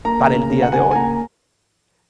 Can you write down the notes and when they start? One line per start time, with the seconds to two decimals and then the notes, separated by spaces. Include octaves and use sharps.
0.05 A#3 A#5
0.27 C#3
0.50 C#3
0.62 F#5
0.72 C#3 G#5
0.91 G#5
0.95 A#3 A#5